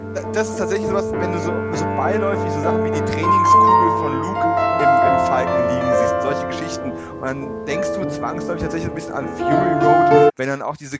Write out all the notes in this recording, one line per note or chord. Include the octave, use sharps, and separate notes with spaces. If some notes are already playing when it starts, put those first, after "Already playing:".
Already playing: G2 A3
A3
A3
A3
G2
A3
G2
A3
G2
A3
G2
E3 C6
C6
A3
A#5
E3
E3
F5
E3
E5
E3
F5
F2 E5
F2
D5
F2
D5
E3 C5
F2
E3
E2
E2
A3
E2 D5
D3
A3
E2
E2
E2
F4
D3 E4
D3 F4
D3 A4